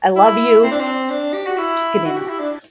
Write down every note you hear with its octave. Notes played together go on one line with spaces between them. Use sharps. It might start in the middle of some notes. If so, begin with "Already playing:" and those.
E4
C4
D4
C4
D4
G4
F#4
E4
F#4
G4
E4
D4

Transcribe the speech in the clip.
I love you. Just give me a minute.